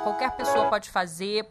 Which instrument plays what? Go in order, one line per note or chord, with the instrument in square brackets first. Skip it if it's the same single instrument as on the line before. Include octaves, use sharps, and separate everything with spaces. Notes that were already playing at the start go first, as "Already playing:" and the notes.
Already playing: [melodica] E4 G#4 F#5
[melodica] C#4 E4 G#4 [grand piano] B4
[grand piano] C#5
B4